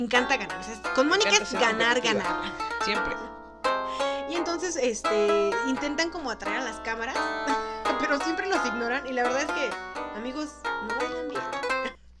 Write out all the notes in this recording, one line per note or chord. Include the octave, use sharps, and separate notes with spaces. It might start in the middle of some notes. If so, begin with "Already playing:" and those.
F#3 G3 A3 C#4 G4
F#3 F#4
E3 F3 G3 B3 F4
F3 F4
D3 F3 A3 C#4 E4
F3 F#3 A#3 D#4 F4
A4
A#4
A3 A4
E3 A3 A#3 D4 A#4
C3 F3 G#3 C4 C5
C#4 C#5
C3 D#3 G#3
E3 G#3 C4 E4 E5
E4 E5
A#3 A#4
C#3 E3 G3 A#3
F#3 A3 C4 D#4
D3 G3 A3 C4 D#4 A4
A3 A4
E3 G3 G#3 A#3 G#4
F#3 F#4
C#3 E3 F3 G#3 F4
E3 G3 B3 E4
F3 F4
F#3 F#4
D#3 G3 B3 D4
C#3 F3 A#4
A#4
B3 B4
F3 A3 C4
C#4 C#5
B4
C4 C5